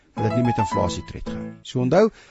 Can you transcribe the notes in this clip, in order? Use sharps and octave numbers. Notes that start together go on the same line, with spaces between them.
A2 E3 G#5
E5
G#5
A5
A2 E3 B5
A2 E3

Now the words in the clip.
Hulle het nie met inflasie tred gehou nie. So onthou,